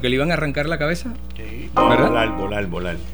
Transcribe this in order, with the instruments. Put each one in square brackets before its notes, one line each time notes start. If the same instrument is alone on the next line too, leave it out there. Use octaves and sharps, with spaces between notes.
[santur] C4 D#4 [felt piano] C5 C6 D#6